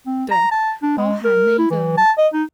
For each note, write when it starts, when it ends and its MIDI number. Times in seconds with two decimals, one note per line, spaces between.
0.07 0.25 60
0.31 0.49 82
0.51 0.72 81
0.83 0.95 62
0.98 1.15 56
1.25 1.56 70
1.58 1.69 64
1.71 1.93 52
1.97 2.11 81
2.18 2.28 75
2.34 2.43 63